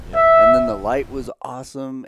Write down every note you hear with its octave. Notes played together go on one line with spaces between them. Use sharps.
E5